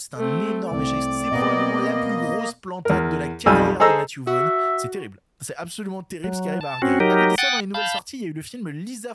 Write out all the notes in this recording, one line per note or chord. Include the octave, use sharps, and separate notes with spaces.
A3 C4
C2 A3 C4 D5
B2 A#3 B3 D#5
E2 A#4
B1 F2 G3 G#5 E6 F6
G#4 A4 C5 D#5 A#5 E6
F#4 E5
F#3
A5
C4 C#4 F#4
F#3 D#4 G4 A#4
F#5 G5 D#6 F#6 A6
F5 A5 B5 G6